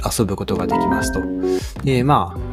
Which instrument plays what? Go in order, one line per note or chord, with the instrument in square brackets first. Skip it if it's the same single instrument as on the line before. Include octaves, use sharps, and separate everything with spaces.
[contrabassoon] G#1 [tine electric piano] A4
[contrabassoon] F1 [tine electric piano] F5 A#5 B5
[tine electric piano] C#2 G6 [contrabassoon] C3
[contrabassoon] F#2
[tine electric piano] F#4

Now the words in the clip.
遊ぶことができますと。で、ま